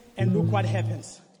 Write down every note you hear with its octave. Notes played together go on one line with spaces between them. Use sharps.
A#2
F#3
E3
A2